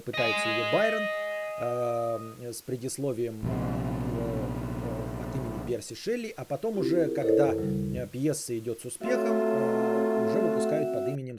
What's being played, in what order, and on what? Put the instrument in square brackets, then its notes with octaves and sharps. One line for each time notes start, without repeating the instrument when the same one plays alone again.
[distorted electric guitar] D#5 G#5
[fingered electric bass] A#1 C3
[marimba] C4 E4 F4 G4
G#4 A#4
E4 A4 A#4 C5 C#5 D#5
F#2 D#3
D2 C#3 G3
[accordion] F#3 F4 [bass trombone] A3 [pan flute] C4 [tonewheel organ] F#4 E5